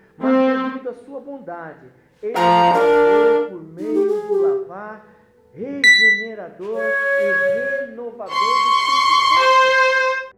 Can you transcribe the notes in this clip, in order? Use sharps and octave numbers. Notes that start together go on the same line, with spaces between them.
C4
F3 A#5
D4 A#4
D#4
G4
G#4
G4
B6
C#5
C6 C#6
C5